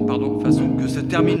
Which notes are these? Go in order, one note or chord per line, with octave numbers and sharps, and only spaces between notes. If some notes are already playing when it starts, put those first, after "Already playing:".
Already playing: A#1 G#2 G#3
F1 D#2 D#3
C3 D#3 G#3